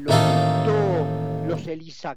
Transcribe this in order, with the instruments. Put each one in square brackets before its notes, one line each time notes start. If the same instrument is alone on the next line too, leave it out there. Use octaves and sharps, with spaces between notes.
[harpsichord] A1 D#2 A3 D#4 A4 F5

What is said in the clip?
los Lustó, los Elisa